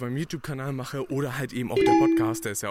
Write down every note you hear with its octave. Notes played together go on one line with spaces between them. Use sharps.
G4
E4
G#5
E4